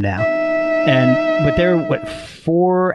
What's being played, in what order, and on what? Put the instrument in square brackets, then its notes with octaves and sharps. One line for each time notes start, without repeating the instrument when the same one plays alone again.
[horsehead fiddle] D#4 E5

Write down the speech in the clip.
now, and but there are what four